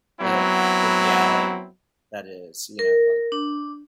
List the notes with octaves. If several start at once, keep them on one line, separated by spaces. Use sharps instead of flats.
F#3 B3 C4 E4
A#4
D4